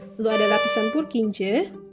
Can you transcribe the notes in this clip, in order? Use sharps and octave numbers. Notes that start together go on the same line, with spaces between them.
D5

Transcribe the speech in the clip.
Lalu ada lapisan Purkinje,